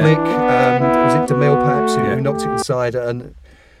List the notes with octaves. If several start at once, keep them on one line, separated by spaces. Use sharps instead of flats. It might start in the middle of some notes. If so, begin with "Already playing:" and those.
Already playing: E3 D4
B3
B3 E4
B3 F#4
A3
A3 G4